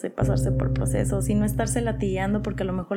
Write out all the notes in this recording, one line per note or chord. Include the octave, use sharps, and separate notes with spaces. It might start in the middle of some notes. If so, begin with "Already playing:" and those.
A#1 C3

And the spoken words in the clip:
de pasarse por procesos y no estarse latillando porque a lo mejor